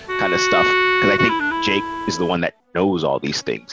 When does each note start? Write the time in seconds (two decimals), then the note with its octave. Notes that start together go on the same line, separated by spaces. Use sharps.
0.09 F#4
1.19 F#4
1.29 E4
1.40 D4
1.51 E4